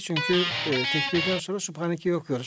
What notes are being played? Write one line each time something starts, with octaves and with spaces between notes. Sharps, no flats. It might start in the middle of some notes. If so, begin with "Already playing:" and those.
B4
F3
A#2 D#3
E4 A#4
C#4
F2 C#5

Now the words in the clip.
Çünkü e, tekbirden sonra Subhaneke'yi okuyoruz.